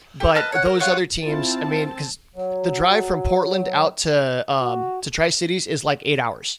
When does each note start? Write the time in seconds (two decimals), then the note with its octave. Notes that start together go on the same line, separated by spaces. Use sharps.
0.20 G4 A4
0.35 B4 D#5 A5 F6
0.52 C#5 F#5
0.65 A#4
0.80 C#4 F4 C#5 F#5
1.24 C4 E4 F4 A5
2.36 F#3
4.61 F#4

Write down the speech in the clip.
But those other teams, I mean, because the drive from Portland out to um, to Tri Cities is like eight hours.